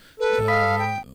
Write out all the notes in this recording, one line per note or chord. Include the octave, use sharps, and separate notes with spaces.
A4 B4
F5 B5 D#6 B6
G5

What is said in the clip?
äh,